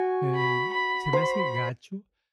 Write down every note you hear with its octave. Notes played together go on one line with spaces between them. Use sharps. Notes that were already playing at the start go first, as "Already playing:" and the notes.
Already playing: F#4 G#5
B5
B5
C5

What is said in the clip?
eh, se me hace gacho